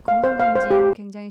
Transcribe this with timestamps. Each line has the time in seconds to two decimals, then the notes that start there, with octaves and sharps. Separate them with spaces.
0.08 F5
0.24 C5
0.40 F5
0.55 C5
0.71 G4